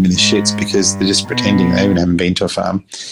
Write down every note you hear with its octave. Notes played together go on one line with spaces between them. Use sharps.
G#2
G2
B2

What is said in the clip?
me the shits because they're just pretending they even haven't been to a farm.